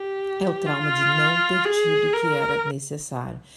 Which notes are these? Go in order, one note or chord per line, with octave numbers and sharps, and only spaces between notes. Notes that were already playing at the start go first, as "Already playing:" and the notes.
Already playing: G4
F4
G#4
A#4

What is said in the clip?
é o trauma de não ter tido o que era necessário.